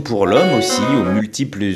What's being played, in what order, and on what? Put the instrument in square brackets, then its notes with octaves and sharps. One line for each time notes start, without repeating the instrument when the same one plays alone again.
[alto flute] F5
[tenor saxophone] F#4 [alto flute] C#5
[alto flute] B3 [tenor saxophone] C4
[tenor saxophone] D#4
[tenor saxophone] B2 [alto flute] C#4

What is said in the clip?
pour l'homme aussi, aux multiples